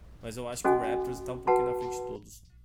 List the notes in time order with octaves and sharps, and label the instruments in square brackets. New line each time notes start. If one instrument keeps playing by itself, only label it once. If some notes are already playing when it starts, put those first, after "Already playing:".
[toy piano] C#4 F#4 A4 D#5 G#5
F#4 B4 F#5 A5